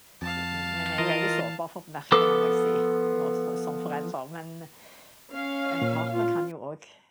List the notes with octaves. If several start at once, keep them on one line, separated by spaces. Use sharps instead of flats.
F2 F5 A5
E3 F4 A#4 D#5
F3 B3 A4 B4 D6
C#4 F5
A#2
F4